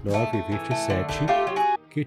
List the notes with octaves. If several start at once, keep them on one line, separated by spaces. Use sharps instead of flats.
A3
A3
E3
A3
D3
A3
A3 F4 G4
F#3
F#4 G#4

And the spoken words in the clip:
9, 27, que